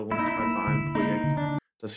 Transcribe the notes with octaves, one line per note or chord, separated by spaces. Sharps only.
A#3 E4
D#4
E4
A#3
D3
A#3 D#4
D3
D4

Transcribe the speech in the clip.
rumtreibt bei einem Projekt, dass